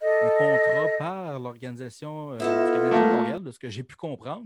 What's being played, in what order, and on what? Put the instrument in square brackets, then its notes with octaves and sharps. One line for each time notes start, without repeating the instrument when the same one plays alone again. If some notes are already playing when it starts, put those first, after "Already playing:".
[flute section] A4 D5 D#5
[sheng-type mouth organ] B3 E4 [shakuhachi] F4 [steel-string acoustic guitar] A4 D#5 E5
[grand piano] A3 A#3